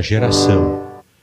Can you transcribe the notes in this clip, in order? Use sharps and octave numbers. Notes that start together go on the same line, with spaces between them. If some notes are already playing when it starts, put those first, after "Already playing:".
G2 B2 D3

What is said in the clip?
geração